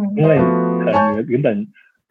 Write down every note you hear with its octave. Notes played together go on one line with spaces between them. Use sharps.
C5 D#5
F3 A3 B3 F#4
C#5 G#5 A5 C#6 G6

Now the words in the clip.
因为可能你的原本